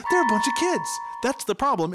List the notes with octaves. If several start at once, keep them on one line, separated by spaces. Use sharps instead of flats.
A#5 B5 C#6 A6 B6